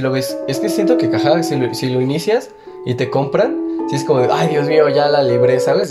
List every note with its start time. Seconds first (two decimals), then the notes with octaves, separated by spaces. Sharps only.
0.04 A4 C#5
0.29 D#4 D#5
0.42 F#4
0.54 E4 E5
0.70 D#5
0.79 E4 G#4 E5
1.17 E4 F#4 F#5
1.55 C#4 A4 A5
1.92 G#4
2.30 A4
2.67 F#4
3.05 G#4
3.43 E4
3.79 C#4 A4 A5
4.17 F#4 G#4 F#5
4.55 C#4 B4
4.73 C#5
4.92 G#4 C#5
5.12 C#5
5.29 A4 B4
5.54 B4
5.68 F#4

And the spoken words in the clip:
lo ves, es que siento que caja, si lo, si lo inicias y te compran, si es como ay Dios mío, ya la libré, ¿sabes?